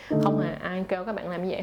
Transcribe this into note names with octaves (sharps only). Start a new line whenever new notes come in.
D3 A3 D#4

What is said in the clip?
Không hề ai kêu các bạn làm như vậy.